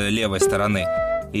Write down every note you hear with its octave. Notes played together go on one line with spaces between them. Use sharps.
G4
E5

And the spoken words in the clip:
левой стороны. И